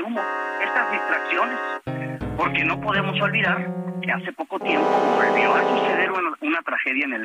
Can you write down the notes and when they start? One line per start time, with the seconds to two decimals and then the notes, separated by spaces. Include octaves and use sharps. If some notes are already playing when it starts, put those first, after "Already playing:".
0.16 C#4 D#4 F#4 G#4 C5 A#5
1.87 C3 D#3
2.21 B1 G#2 B2 D3
2.42 F1 F2 C#3
2.94 D3 D#3 F#3 G3
3.45 F3 F#3
4.62 E3 G3 G#3 B3 C4 A4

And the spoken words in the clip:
humo, estas distracciones, porque no podemos olvidar que hace poco tiempo volvió a suceder una, tragedia en el